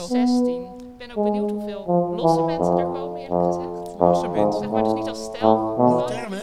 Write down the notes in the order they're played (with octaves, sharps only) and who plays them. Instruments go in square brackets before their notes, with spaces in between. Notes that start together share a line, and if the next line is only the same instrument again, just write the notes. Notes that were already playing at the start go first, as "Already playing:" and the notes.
[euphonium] B3
G#3
F3
E3
F2
F2
F2
G#2
A2
A2
B2